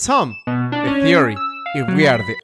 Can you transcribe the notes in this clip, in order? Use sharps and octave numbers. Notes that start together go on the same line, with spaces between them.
E7
B2
D4
C#4
E6
F5
F#3
B5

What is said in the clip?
Tom the theory if we are the